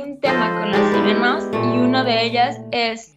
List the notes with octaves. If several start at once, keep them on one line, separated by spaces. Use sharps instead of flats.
F3 A4 C5 D#5
G#3 D#4 G4 D5
B3 E4
A#2 A3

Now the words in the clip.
un tema con las sirenas y una de ellas es,